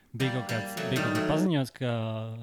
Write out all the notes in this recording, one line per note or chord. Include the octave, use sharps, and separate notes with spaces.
G3 A#3
G3 A#3
F#3 A3
D#3 G3
F#3 A3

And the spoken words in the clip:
bija kaut, kāds, bija kaut kur paziņots, ka